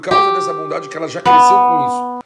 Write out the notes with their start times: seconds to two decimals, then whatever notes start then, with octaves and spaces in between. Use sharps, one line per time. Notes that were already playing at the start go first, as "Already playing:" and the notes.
0.11 G4
1.25 B3